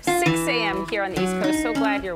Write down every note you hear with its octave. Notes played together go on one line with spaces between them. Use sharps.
F4
E3
F#3
D#4
C#4